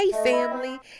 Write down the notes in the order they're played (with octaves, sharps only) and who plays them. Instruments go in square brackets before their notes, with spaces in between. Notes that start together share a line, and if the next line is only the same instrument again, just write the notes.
[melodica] A3 [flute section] D#5
[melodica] E4
[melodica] C4 [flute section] C5